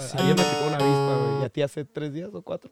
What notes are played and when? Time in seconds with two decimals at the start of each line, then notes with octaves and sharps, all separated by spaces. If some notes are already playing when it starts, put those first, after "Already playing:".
0.18 F#3
0.37 D3 A#5 C#6 D#6
0.80 C#3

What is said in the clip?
Sí. Ayer me picó una avispa, güey. ¿Y a ti hace tres días o cuatro?